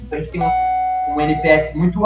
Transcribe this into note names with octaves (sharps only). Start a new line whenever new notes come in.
F#5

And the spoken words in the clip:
Então a gente tem um, um NPS muito